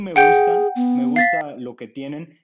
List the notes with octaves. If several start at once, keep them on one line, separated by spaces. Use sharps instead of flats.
G#4 F#5 G5 G6
B3
F5 A6 B6